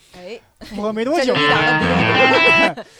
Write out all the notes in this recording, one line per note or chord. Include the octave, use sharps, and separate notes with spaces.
D3
D#3
F2
A2
C4
E4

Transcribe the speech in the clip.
哎，复合没多久，一点都不硬核了。